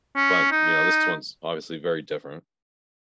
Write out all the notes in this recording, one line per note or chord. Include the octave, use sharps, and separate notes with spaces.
C#4
D#4